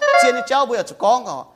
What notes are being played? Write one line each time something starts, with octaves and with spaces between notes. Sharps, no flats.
D5
C#5
F5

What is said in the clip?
เจียนเจ้าบวชจุกองอะ